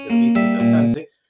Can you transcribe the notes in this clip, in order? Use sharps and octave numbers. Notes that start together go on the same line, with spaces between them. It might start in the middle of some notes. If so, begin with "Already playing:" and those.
Already playing: C#4
A#3
G3 E5
A#2